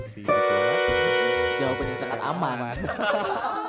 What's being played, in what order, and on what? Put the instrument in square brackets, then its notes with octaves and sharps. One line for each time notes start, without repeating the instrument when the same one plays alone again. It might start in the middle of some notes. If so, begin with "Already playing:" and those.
[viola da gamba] F#4 A#4 B4 [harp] D5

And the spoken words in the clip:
si diplomatis tuh Mm-mm. Jawaban yang sangat Sangat aman.